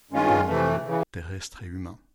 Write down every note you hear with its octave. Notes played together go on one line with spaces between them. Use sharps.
G2 D#3 G#3 C#4 F4
C3 E3 A3
C#3 E3